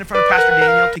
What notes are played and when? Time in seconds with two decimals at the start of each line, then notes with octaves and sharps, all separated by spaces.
0.14 B4 D5
0.32 F#5
0.38 A#4
0.50 F#5
0.61 A#4
0.67 F5